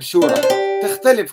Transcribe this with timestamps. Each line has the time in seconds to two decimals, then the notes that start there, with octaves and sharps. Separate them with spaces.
0.22 D4
0.29 C4
0.36 D4
0.43 C5
0.50 G4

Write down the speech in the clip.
شورى تختلف